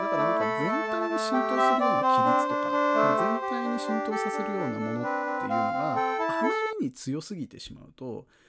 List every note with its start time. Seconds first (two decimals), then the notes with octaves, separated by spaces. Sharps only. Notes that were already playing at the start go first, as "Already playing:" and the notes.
Already playing: E4 D5
0.17 A3
0.40 A4 B5
0.64 A3
0.72 A5
0.87 A3
1.01 A5
1.09 A3
1.33 G4 G5
1.56 C4 E5
1.80 C4 D5
2.02 C4 C5
2.25 D4
2.49 D4
2.72 D4
2.95 A3
3.18 G4
3.42 G4
3.64 D4
3.87 G4
4.11 G4 A4
4.33 D4
4.58 D4
4.80 D4
5.03 C4 B4
5.26 C4
5.49 C4 F5
5.73 C4
5.96 A4 G5
6.19 E4 A5
6.43 A4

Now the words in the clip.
だからなんか全体に浸透するような規律とか、まあ、全体に浸透させるようなものってっていうのがあまりに強すぎてしまうと、